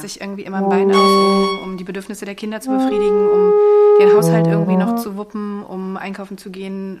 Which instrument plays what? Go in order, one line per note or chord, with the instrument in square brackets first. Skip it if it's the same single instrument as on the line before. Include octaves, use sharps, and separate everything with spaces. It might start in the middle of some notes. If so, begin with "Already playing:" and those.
[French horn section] G3
[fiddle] C#6
[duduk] C4
G#4
E3
F#3
A#3